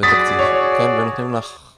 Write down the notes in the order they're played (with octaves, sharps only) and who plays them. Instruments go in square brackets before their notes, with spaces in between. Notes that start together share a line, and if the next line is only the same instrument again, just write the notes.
[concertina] F#4 G#4 D5 [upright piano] D#6 A6 B6
[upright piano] C#5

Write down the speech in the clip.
ותקציב, כן, ונותנים לך